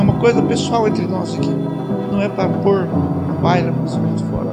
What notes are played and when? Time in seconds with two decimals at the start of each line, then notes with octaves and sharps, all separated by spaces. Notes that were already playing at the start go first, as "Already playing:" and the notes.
Already playing: D2 C3 E3
0.34 F#2 D3 G3 B3 E4
0.85 A1 A2 F3
1.36 C#2 C#3 E3
1.88 B2 G3 B3
2.39 A#1 G#2 E3 G3 B3
2.91 F#1 F2 D3
3.41 C2 C3 E3 G3 A#3
3.92 A#1 A2 E3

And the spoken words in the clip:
uma coisa pessoal entre nós aqui. Não é para pôr a baila para os outros fora,